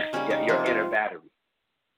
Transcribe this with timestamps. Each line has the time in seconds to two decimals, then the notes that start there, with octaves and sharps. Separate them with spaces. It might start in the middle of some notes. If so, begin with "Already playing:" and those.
Already playing: D#4
0.13 C#3 G3 A#3 C#4
0.30 D#4
0.48 C3 F3 A#3 F4
0.66 F4